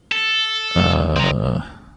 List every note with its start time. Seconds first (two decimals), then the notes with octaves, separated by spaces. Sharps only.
0.12 A4
1.17 C4 A#5